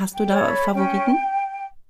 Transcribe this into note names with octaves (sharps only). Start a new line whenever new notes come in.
G5
A4 C#5
B5
C#4 G5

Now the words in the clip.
Hast du da Favoriten?